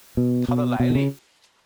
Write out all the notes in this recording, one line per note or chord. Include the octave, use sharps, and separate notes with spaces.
B2
B2
B2
D#3
C#3